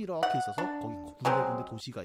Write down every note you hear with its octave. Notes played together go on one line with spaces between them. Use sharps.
F#5
D4
F#3 G#3 C4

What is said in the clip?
이렇게 있어서 거기 군데군데 도시가